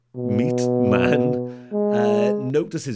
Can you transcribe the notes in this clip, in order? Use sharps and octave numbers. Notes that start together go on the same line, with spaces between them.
B2
G#3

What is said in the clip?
meat man uh, notices